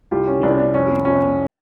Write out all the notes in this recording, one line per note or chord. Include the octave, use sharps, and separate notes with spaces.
C2 F4 G4
C#4
C2 D4
D4
F2 C#4
F2 C#4